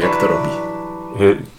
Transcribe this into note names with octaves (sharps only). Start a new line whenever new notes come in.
E3 F#3 G3 D4 B4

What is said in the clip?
jak to robi? Y,